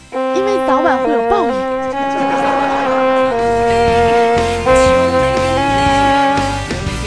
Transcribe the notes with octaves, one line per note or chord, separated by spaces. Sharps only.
C4
A#3
C4
C#4
C4
A#3
C4
C4
C#4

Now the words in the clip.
因为早晚会有报应。